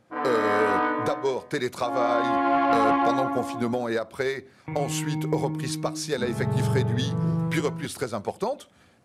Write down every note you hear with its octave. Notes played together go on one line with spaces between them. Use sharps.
D3 B3 D#4
C#4 F4
D#3
F#1 A#2 G#3 A3
E3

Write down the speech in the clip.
euh, d'abord télétravail euh, pendant le confinement et après, ensuite reprise partielle à effectif réduit, puis reprise très importante,